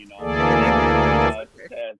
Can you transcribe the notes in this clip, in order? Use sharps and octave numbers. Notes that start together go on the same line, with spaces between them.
D2 E3 A#3 G#4 A4 D5